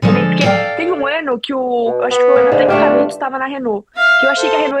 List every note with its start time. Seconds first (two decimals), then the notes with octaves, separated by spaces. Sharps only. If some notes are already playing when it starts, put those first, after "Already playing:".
0.02 D3 F3 G#3 A4
0.43 A4 D5 F5 G5
1.86 B2
2.11 B3
2.36 A#3
2.52 G#2 D3
2.68 A3 D4 F4 G4
2.90 G2
3.95 E5 F5
4.37 A4 C5